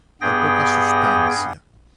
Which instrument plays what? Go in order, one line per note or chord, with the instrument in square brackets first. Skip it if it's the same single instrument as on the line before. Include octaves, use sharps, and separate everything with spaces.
[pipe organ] G2 B3 G#4 G5 A#6